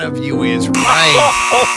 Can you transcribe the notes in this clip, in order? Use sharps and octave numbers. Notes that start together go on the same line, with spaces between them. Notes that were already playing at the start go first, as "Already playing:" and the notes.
G#2 B3
F3 A#3 C4
C#4
A#2 C4 D4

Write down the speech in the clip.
of you is right.